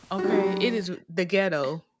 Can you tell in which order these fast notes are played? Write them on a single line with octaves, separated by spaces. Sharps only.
F#4 G3 F#3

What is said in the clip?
Okay, it is the ghetto.